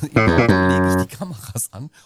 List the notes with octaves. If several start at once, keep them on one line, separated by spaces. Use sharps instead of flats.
A2
E2
A#2
F#2